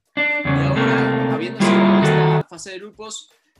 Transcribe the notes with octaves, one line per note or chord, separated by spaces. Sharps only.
D4
E2 C#3
C3 A3 A#3
G3 A#3 E4 F4 G#4 A#4
D#3 F#4 A4